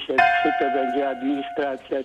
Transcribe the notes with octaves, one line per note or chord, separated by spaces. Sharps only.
F5 F#5 G6 A6 C7 D#7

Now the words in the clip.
się, czy to będzie administracja,